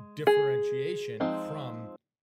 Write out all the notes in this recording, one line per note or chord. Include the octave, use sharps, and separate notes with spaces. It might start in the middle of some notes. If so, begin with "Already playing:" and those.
Already playing: G#3
G#4
F3 G#3 C4 D#4